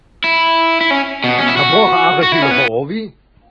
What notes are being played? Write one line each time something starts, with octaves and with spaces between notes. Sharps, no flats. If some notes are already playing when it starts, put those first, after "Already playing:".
E4
E4
C#4
B2
C#4
E4
F#4
F#4
E4
C#4
B3